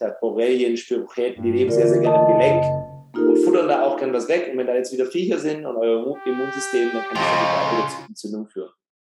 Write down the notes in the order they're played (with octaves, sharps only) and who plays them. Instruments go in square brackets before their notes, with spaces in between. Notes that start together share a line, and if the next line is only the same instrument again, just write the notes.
[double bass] G2
[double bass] D3 E3 [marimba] F4 A#4 D5
[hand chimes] D#5 A5
[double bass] F#1 C#3
[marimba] A#3 D#4 F4 G4 A4 A#4
[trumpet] G4
[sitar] F2 [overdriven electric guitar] C#3 F4